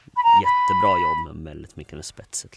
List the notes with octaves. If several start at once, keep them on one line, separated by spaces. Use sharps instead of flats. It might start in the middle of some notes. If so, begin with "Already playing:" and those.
B5
A#5
B5